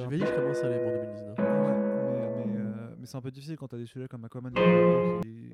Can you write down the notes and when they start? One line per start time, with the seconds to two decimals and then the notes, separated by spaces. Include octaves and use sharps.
0.21 F4 B4 D#5
1.38 G#3 A3 E4 B4 C#5
4.56 F3 G#4 C5